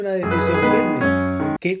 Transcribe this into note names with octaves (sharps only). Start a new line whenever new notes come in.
F#2 G#4
B4
G#4
B4
G#4
D#3 G#3 B3 D#4 B4
G#4
F#2 C#4 C#5
D#3 G#3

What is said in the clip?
una decisión firme, qué